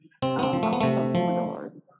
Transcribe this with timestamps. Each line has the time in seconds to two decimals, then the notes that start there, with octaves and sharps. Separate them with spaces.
0.22 C3 C4
0.39 B3
0.43 C4
0.53 F3
0.63 A3
0.73 B3
0.81 C3 A3
1.15 F3